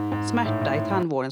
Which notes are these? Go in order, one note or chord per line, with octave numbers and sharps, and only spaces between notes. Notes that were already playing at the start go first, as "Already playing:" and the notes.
Already playing: G#2
G#2
A2
A2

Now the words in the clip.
smärta i tandvården